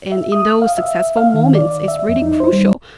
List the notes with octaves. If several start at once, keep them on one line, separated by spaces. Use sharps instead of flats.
E5
D#6
F5
E5
F5
D#3
D5
E5
F2
D#4
C5
G3